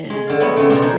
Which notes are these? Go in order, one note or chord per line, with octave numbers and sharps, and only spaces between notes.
G#3
D3 F5
F#3 G#3 A3 B3
C#3 G#3 A3 B3 C4 F4
B2 D4 F4 A#5
F3 D4 D#4 G#4 A#4